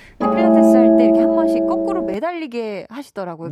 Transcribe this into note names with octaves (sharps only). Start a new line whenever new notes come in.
A2 G3 G#4